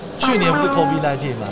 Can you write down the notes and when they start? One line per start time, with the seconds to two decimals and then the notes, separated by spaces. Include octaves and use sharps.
0.22 C4
0.33 G#4
0.43 C4
0.53 D4
0.63 C#4